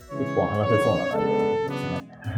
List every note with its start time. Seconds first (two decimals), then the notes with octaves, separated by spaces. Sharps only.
0.10 C#3 E3 G#3 C#5
0.61 E2 C#3 F#3 B3 D4 C#5
1.12 C#3 G#3 B3 D4 A4
1.64 C#3 F#3 B3 D4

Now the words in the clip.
一本話せそうな内容になってきましたね。